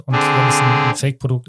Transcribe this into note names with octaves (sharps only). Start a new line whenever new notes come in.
D3 C4 D4 G#4